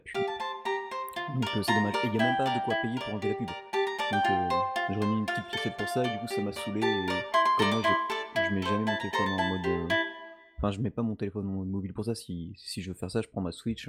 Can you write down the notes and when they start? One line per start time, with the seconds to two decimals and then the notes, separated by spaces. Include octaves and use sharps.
0.14 G4 F5
0.27 A5
0.40 C5 A5
0.65 G4 A#5
0.91 C5
1.16 F4
1.42 A#4 D5
1.68 F4 A#5
1.94 A#4 D5
2.19 E4 G5
2.46 A#4 D5
2.70 E4
2.97 A#4 D5
3.22 G4
3.48 A#4 D5
3.73 G4 A5
3.87 A#5
3.98 A#4 D5 A5
4.13 G5
4.24 F4
4.50 C5
4.76 F4
5.02 C5
5.28 F4 F5
5.53 A4 D5
5.78 F4 F5
6.04 A4 D5
6.30 G4
6.56 A#4 D5
6.82 G4 A5
7.08 A#4 D5
7.34 E4 C6
7.45 C6
7.59 A4 D5 A#5
7.71 D6
7.84 E4 C6
8.10 A4 D5
8.36 E4
8.62 A4 C5
8.87 E4 A5
9.00 A#5
9.13 A4 C5 A#5
9.26 A5
9.38 E4 A5
9.64 G4 C5
9.90 E4 A5